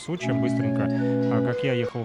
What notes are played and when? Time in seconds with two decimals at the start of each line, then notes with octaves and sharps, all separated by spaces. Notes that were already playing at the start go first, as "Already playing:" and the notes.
0.21 B2 A3 C#4 E5
0.61 C#5
0.99 B4